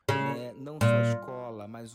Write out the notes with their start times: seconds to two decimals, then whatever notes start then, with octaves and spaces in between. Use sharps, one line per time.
0.09 C#3
0.81 A#2